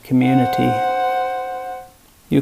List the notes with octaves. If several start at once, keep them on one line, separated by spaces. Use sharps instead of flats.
C5 F#5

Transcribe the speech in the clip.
community. You